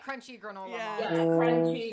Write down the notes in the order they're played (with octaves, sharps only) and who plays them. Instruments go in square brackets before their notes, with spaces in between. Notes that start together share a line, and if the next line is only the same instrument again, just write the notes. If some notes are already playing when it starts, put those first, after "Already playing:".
[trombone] E3